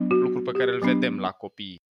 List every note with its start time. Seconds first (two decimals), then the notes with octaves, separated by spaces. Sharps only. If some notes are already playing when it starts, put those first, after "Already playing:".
Already playing: F#3 B3 D4
0.11 F#4
0.55 G4
0.82 F#3 B3 D4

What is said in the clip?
lucru pe care îl vedem la copii,